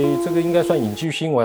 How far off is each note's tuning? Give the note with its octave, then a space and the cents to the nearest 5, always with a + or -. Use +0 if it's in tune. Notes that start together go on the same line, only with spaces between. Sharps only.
F4 -30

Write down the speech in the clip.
这个应该算隐居新闻。